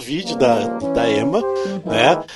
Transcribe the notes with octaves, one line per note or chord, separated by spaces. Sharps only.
C#2 F3 G3 A#3
E3 C#4
G4 C5
D#3 E3 G#3 A#3 D#4 E4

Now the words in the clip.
vídeo da, da Emma, né?